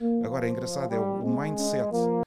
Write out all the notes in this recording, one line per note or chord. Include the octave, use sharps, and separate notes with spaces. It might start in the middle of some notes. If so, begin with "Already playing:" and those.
Already playing: A#3
F3
G3
G#3 C4
C#4
F3 A#3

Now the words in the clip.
Agora, é engraçado, é o, o mindset